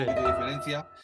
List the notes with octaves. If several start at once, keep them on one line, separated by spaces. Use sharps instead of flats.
E5
D#5
E6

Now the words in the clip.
poquito de diferencia